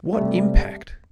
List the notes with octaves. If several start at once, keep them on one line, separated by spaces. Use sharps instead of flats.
C3 G3 A3